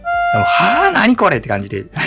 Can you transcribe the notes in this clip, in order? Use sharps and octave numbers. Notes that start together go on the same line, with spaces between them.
F5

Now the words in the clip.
でもはぁ、何これって感じで、